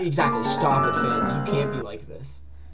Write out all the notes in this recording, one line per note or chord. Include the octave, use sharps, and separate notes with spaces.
A#3 C6 D6
A5 B5
C#3 G5 A5
G#5 A#5
F#2 D6 E6
E6 F#6
A#3 E6 F#6
E6 F#6
C2
G#3